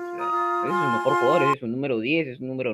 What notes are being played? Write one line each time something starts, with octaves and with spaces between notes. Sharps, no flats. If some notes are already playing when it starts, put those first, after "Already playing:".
Already playing: F4
A#5 D#6
F4
F4 G#5 C6
F4